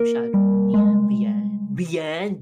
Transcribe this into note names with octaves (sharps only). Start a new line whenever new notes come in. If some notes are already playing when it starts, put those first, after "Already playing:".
Already playing: A#3 A#4
G3
G#3